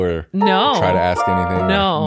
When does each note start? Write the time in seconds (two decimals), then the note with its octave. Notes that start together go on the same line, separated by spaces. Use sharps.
0.41 A4 A#5
0.82 A#4
1.16 A#4 D5 F5
1.56 A#4 E5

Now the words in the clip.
or no, try to ask anything? or- No,